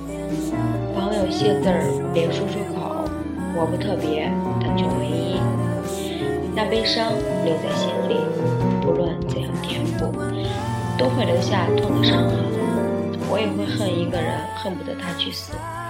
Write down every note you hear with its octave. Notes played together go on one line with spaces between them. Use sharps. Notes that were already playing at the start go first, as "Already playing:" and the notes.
Already playing: E3 E4
G3
D#3
E4
A#2 F4
G3
E4
G3 F4
D#3
C#3
F#3
C#3
F3
G3 F#4
E3
G3 E4
D#3
A2
F#3
B2 D#4
G3
A2 F4
F#3
A#2 F#4
F#3
B2
G3
A#2
F3
G3 G4
F#4
D#3
E4
C#3 F4
F#4
F#3
G4
G3 C#5
D#3
C#3 D#5
E5
F#3 D#5
A2 D#5
D5
F#3
C5
G3 B4
A#4
E3
B4
B2 A#4
F#3
C#3
F3
C3
F3
A#2
F#3
A#2 G4
G3
A#2
F3
A#2 F#4
G3
F#4
A#2 G4
G3 G#4
A#2 D4
A#3
G3 B3
A2
A3
F3
A#3
G3
E3
G3
D#3
A#2 B3
F3 B3
A#2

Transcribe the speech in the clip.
朋友谢字儿别说出口，我不特别，但却唯一。那悲伤留在心里，不论怎样填补，都会留下痛的伤痕。我也会恨一个人，恨不得他去死。